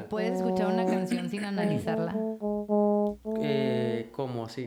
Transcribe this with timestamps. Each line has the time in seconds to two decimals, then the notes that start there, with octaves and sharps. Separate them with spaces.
0.17 F#3
1.57 G#3
1.85 A3
2.13 A3
2.42 G#3
2.70 G#3
3.26 A3